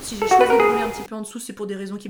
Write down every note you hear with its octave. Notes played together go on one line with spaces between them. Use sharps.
A4
F#4
B4
A#4
G#4